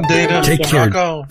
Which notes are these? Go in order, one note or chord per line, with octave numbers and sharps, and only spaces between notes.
A5
G4
A4
F#4